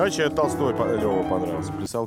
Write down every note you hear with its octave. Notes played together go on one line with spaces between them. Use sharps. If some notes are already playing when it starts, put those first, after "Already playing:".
Already playing: F#2 D#3
E3 F#4
G2
A4
B4
C5
F#2 D#3 D#5
F#5
G5
G2 D#3